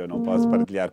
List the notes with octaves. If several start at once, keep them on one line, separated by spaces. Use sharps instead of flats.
A#3
A#3